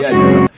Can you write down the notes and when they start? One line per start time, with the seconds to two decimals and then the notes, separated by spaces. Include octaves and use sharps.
0.11 F#2 C#3 G#3 C4 F#4